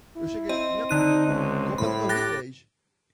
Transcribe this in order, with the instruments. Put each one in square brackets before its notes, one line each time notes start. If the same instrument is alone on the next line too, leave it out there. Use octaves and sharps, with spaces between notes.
[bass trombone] E4
[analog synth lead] C4 [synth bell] D#5
[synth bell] D3 F#6 D#7 [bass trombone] D#4
[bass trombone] C#2
[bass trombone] A2 [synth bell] B5
[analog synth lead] G4 [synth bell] F#6 A6 A#6